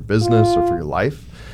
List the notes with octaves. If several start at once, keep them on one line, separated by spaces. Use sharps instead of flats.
F4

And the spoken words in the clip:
business or for your life.